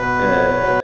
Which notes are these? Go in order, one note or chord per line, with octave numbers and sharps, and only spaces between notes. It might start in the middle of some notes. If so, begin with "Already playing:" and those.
Already playing: B2 B4
F#3
B2